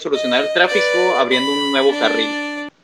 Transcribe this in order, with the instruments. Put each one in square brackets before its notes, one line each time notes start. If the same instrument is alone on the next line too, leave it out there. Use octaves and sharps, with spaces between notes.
[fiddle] D#5
B4 D5
B5
D4 D5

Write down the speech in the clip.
solucionar el tráfico abriendo un nuevo carril.